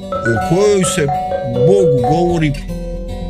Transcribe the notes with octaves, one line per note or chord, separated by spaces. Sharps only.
C#5 E6
F#6
F#5 E6
C#5
C#5 E6
F#5
C#5
B4
B4
F#5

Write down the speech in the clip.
o kojoj se Bogu govori